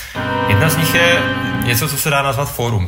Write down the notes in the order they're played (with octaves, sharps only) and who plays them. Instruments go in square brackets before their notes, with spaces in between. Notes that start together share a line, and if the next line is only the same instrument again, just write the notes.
[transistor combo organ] G2 B2 G5 [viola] C4 [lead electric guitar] C#4 D#5 [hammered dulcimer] A#4 B4